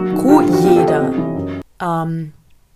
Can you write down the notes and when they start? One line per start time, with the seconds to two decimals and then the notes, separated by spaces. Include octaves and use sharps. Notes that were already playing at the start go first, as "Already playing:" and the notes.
Already playing: F#3 A#3 F#4
0.11 D#3
0.28 D3 F4 G4
0.41 F4
0.47 F3
0.53 F#4
0.64 B2 F4 G4
0.76 G4 A4
0.81 B2
0.88 C#5 D#5
1.00 C3
1.18 E3
1.35 F#2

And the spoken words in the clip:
Kann jeder ähm,